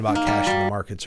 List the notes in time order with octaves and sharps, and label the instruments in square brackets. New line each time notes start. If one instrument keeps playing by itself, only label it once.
[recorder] D4
[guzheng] A#3 [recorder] D#4
[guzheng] G3
[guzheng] G3 [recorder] F#4